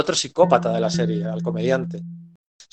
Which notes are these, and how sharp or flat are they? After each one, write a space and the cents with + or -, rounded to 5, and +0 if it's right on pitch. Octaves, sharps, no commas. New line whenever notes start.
F3 -20
F3 -45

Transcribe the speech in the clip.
otro psicópata de la serie, al comediante. O